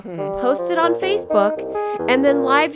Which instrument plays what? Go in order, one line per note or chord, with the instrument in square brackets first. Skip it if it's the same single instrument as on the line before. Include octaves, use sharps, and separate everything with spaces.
[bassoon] G3
F3
A#2
F2
D#4
C2
G#4
E2
A#2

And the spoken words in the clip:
hmm. post it on Facebook, and then live